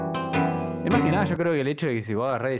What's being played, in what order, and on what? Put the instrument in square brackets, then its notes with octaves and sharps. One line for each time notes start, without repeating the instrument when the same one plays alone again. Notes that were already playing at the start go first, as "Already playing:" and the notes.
Already playing: [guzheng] F#2 E3 G3 F#4
C4
F#2 E3 G3 B3
F#2 D3 F#3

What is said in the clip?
Es más que nada, yo creo que el hecho de que si vos agarrás y